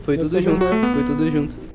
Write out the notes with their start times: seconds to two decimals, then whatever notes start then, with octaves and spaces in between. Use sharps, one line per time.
0.50 F#3
0.61 F#4
0.72 A3
0.83 B3
0.94 B3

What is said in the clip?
Foi Nessa tudo junto, época, foi tudo junto.